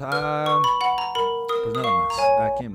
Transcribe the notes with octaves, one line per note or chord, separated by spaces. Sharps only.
B4 F6
B4 C#6
B5
F#5 B5
A#5
A#4 B5
A#4 D#6
D#6
F5 C#6
A#5
C#5 G#5